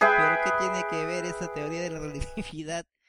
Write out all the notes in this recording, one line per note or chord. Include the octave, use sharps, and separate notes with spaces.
G#4 B4 E5 G5